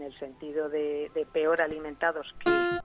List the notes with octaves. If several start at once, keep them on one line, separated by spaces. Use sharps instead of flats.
F4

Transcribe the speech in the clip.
el sentido de, peor alimentados que